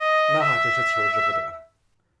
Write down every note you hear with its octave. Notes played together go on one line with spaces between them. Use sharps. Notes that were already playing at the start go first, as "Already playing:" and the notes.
Already playing: D#5
E5